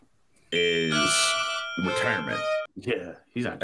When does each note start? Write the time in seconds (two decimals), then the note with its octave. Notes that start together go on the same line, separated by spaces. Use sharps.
0.52 D7 G7
0.92 E5 D6 F6 F#6
1.83 A4 C5
2.30 D#5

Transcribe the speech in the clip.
is retirement. Yeah, he's not.